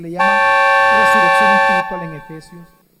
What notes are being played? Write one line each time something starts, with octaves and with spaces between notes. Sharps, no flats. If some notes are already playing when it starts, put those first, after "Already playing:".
C#5 G5 A5